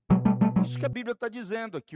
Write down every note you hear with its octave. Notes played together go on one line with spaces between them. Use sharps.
B2 F#3 G#3
G3 A3
G3 A3
F#3 G#3